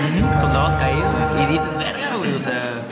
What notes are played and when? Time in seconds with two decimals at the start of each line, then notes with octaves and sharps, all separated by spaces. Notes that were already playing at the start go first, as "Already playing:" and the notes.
0.18 D2 G2 B2 D#3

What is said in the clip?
Soldados caídos y dices, verga, güey, o sea,